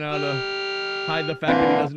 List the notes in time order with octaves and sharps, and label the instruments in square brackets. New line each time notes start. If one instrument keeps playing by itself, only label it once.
[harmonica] G4 F6
[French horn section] A#2 D3 E3 [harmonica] A#3 [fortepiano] C4 B4 F5